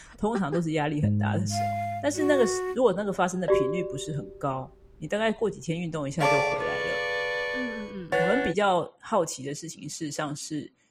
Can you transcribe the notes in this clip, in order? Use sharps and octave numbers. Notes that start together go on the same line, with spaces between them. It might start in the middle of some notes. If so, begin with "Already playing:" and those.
G#2
F5
F#4
F#4 G4 D5
C#3 A3 C#5 D5 F5 A5 D6
B4 D5 C#6
E3 D4 C#5 F#5 A6